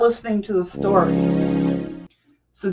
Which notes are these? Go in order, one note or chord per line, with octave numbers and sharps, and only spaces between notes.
C#2 F3 C#4 D#4